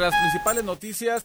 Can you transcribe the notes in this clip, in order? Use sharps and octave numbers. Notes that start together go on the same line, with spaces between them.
G#5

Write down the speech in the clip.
las principales noticias